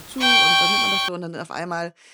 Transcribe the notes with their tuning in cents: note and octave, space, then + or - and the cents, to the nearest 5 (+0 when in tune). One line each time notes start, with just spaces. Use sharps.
G5 +0 C#6 +0